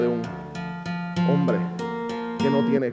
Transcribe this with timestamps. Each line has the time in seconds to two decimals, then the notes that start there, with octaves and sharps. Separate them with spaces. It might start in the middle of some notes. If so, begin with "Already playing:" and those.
Already playing: F3
0.24 D2
0.55 F3
0.86 F3
1.16 F3
1.48 D2
1.79 A#3
2.09 F3
2.40 A#3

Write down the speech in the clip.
de un hombre que no tiene